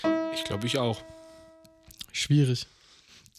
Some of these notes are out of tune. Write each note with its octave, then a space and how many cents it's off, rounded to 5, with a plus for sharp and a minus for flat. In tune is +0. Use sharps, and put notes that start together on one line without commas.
E4 -35